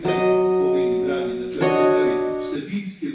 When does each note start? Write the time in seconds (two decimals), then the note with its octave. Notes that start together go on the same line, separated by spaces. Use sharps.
0.05 F#3 D#5
1.61 D4 F#4 C#5 D#5